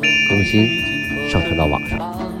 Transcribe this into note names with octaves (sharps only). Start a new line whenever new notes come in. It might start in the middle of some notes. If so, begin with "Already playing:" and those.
A6 D7 D#7 F7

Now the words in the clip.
更新、上传到网上。